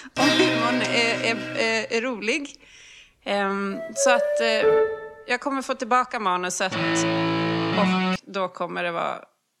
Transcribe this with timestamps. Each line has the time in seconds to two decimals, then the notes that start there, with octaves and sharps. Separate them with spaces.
0.17 B2 D#4
3.71 E5
3.97 C#5
4.12 D5
4.62 A4
6.72 A2 E3
7.73 F#3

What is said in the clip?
om humorn är, är, är, är rolig. Ehm, så att eh, jag kommer få tillbaka manuset och då kommer det vara